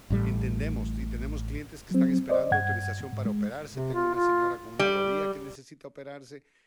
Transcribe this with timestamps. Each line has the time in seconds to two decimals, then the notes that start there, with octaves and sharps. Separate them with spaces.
0.10 A1 A2 G3
1.91 F#3 C4
2.29 C5 D5 D#5
2.52 G2 F#5 G#6
3.13 G#2
3.26 G#3
3.73 C3
3.94 F4
4.15 F4
4.79 G3